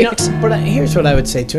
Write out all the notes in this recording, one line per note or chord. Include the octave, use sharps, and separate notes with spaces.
D#2 A2 D#3 F4 F#4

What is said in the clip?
you know, but uh, here's what I would say too.